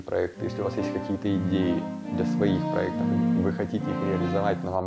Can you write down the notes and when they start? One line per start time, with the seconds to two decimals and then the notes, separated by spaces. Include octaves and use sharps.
0.34 A#2 G3 C4
0.78 D4
1.20 G#2 F3 C4
1.62 D#4
2.05 D3 F3 A#3 D4
2.47 D#4
2.90 G#2 F3 A#3
3.76 D3 F3 C4
4.19 F4